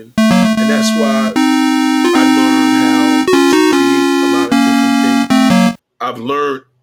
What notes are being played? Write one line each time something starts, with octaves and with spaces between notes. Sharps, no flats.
A3
F#3 A#3
A3
A3
C4 D#4
F4
C4 D#4
F#4
C#4 F4
D#4 F#4
C#4 F4
A#3 C#4
A3 C4
F#3 A#3